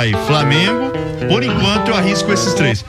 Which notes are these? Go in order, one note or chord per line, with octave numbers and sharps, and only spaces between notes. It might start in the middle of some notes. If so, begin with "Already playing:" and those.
A3 G4
G#4
A#2 A4
A#4
E4 B4
D#3
B2
G#3
G3 A4
D#5
E3
D5
A#2 C#5
B4
G3